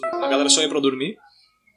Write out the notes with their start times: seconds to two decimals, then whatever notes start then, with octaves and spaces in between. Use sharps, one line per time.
0.03 E5
0.13 F4
0.22 C#4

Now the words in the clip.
a galera só ia pra dormir.